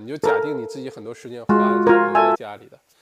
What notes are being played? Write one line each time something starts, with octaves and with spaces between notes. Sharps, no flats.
A4 A#4
G#3 F4 F#4
F4 A#4 G#5
A4 E5 G#5